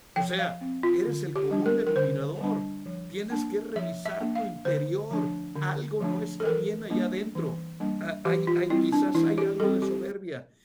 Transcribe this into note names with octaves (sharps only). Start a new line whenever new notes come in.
F3 G5
F5
C4
F4
D3
G4
G3 D4
A#4
A#4
D3 C5
G3 D4
F3
A#3 D4
F3 E5
E5
A#3 D4
F5
D3 C5
F3 A3 D4
D3
F3 A3 D4
A4
E3 A#4
G3 A#3 D4
E3
G3 A#3 D4
E3 G4
F4
G3 C4 E4
D4
E3 E4
G4
G3 C4 A4
G4